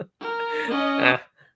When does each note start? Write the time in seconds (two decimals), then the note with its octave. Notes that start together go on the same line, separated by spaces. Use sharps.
0.21 A#4
0.71 C#4 D#5